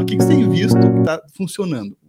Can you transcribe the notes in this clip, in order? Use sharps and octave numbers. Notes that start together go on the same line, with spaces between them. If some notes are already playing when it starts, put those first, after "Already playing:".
Already playing: A#2 F#3 C#4 F#4
A#2 F#3 C#4 F#4
A#2 F#3 C#4 F#4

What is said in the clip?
O que você tem visto que está funcionando?